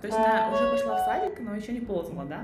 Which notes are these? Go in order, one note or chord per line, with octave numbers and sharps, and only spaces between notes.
A3
C#5
F#5